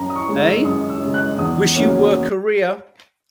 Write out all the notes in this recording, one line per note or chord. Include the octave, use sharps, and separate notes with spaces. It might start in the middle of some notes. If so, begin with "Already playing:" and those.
Already playing: F#2 A#5
D#6
C#6
C#3 G#3
E6
F#2 D#6
E6
C#3 G#3
F#6
E2 D#6
C#3 F#3 A#3 C#4